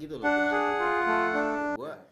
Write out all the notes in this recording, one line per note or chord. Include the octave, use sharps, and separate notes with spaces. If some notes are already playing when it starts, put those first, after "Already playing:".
D4 F#5
G#4
F4
A3
D4